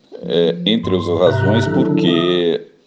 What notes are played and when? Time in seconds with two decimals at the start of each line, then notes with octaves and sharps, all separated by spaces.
0.24 F3
0.83 G2 C6
1.27 G#2 C3 G4 E5 A#5 F#6
1.66 D3 D#3 F#3 D4 E4 A4
2.08 E5 D#6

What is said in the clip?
é, entre as razões porque